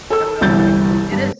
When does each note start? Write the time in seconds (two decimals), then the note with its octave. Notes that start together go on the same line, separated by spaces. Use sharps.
0.10 A4 E6
0.41 G1 C2 E3 G6 A6
1.12 G2